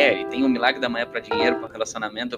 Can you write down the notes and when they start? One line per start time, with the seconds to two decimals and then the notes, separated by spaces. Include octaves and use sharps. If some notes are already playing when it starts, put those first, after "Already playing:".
Already playing: E4 G4
1.31 A#4
1.40 E4 G4